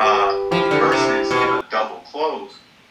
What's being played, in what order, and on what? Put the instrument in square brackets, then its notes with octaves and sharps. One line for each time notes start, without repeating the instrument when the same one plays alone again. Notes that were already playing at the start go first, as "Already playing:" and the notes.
Already playing: [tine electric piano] G4 B4
[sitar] F3 [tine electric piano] E4 G4
[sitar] D3
C3
B2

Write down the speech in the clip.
Uh, versus in a double close,